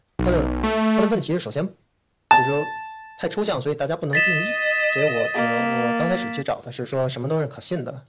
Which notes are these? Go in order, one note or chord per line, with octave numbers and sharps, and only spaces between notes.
B1
A3
A5
D#5 A6 B6 E7
A#3